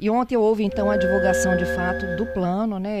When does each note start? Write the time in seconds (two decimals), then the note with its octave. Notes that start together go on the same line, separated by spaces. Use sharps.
0.66 D#2 C5
0.98 G#6